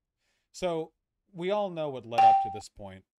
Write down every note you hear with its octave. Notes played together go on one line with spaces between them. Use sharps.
G5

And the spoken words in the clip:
So, we all know what led up to this point.